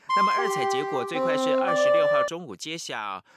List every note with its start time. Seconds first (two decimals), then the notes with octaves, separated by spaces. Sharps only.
0.10 C6
0.37 G4
1.14 C4
1.67 D5